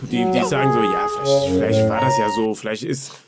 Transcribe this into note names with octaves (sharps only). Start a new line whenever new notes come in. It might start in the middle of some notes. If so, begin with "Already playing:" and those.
F#3
G#4
C#3
F#2
A2
A#5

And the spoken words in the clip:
Die, die ja. sagen so, ja, vielleicht, vielleicht war das ja so, vielleicht ist